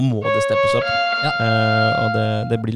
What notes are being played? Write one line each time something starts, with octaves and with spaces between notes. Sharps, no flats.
C#5
C#5
F5
F5